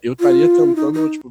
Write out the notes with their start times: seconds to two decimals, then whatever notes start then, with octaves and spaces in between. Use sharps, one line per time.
0.20 F4
0.76 D#4
0.94 D#4